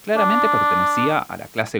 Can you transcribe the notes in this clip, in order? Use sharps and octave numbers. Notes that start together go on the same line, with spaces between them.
D4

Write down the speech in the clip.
claramente pertenecía a la clase